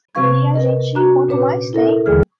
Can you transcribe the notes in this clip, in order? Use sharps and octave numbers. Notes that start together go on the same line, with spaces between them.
C3 C4 B4 F5 C#6 G#6
A#4 B4 D#5
D4 F#4 A#5 F#6
A#2 C#4 B4 C#5 D6
E4 A4 A#4 E5
D#2 D3 E3 G#3 G#4 F6